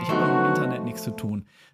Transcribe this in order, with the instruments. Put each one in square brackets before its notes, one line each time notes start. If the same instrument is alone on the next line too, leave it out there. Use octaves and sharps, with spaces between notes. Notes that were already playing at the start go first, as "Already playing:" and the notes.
Already playing: [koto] F3
[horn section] D3 F#3 B3 D#4 F#4 [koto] A3